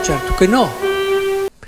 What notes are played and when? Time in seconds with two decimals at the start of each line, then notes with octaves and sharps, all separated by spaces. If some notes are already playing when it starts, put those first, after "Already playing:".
Already playing: F#4
0.79 G4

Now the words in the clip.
Certo che no.